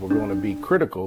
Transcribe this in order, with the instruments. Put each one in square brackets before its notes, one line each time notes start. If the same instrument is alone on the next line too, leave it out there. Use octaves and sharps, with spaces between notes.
[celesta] D4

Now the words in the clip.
were going to be critical